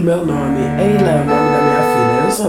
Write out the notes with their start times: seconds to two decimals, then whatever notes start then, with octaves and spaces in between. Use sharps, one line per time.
0.25 D#2 D3
1.28 B3 A4 E6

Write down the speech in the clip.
meu nome. Eila é o nome da minha filha. Eu sou